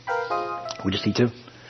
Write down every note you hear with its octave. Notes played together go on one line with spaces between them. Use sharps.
A#4 B4 F5 G5 B5
F4 G#4 C5 D#5 F5 D#6
E5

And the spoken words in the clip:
We just need to